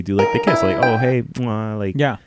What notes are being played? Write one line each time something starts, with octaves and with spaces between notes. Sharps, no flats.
A#4
E4
G5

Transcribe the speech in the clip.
do like the kiss, like oh hey, mwah, like yeah.